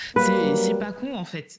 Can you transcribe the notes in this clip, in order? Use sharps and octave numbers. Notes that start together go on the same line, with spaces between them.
F#3 G3 A#3 B4